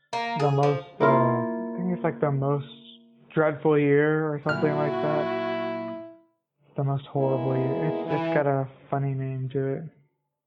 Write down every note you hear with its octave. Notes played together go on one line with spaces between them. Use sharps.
A#3
G#4
F3
A#3 E4 F4
A#2 F#3 E4 F#4 F6
G#3 A#3 B3 E4 G#4
E3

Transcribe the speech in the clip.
the most uh I think it's like the most dreadful year or something like that. The most horrible year. It's it's got a funny name to it.